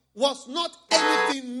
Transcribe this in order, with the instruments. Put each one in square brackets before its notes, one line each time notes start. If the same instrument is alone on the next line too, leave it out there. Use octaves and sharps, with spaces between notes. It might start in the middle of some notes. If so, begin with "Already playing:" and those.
[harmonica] F#3 G#4 B4 [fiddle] D#4 [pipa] A4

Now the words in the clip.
was not anything